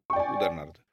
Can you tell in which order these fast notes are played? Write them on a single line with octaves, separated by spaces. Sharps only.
C#6 G5 D5 G#5